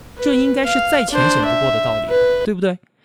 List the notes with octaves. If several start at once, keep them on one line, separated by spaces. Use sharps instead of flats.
B4
F5
D4 C5
E5
B4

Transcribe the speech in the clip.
这应该是再浅显不过的道理了，对不对？